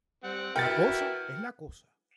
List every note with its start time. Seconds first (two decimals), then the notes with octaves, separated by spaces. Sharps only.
0.24 G3 C4 F#5
0.56 E4 F#4 A#4 B4 G5 F6 A6 C#7